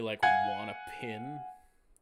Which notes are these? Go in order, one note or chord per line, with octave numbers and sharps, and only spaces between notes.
F5 F#5 G#5 G#6